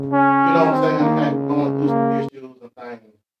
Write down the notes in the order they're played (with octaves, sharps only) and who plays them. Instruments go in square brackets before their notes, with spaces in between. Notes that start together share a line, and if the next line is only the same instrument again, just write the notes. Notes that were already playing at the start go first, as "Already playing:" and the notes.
Already playing: [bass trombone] C#3
[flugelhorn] C#4
[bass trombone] D#3 [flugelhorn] C4
[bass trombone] D#3 [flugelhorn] A#3
[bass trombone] C#3
[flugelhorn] A#3